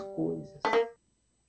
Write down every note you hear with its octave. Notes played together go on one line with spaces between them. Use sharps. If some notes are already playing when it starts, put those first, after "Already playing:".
Already playing: G3
A3
A#3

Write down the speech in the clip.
coisas